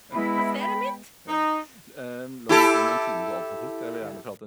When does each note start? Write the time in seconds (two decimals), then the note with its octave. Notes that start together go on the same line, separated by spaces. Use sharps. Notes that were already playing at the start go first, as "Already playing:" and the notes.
0.12 G#3 B3 E4 B5
0.58 G5 B5
1.29 D#4
2.49 E4 G4 A4